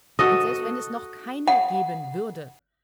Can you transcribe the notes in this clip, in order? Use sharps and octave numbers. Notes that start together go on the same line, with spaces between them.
F#4 A4 D#5 D#6
F#5